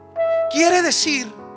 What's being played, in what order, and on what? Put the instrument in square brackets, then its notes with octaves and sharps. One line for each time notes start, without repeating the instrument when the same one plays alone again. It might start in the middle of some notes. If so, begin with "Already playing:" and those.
[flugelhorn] E5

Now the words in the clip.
Quiere decir